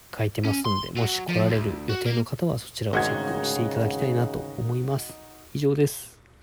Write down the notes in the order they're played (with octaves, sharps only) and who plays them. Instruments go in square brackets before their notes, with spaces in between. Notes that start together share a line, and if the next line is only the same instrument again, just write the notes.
[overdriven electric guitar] C#4
C6
F#3
F3
D2
F#4
A#3
[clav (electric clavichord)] G#1 D2 G#2 [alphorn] C#3 [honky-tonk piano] D#4 F#4 G#6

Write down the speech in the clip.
書いてますんで、もし来られる予定の方はそちらをチェックしていただきたいなと思います。以上です。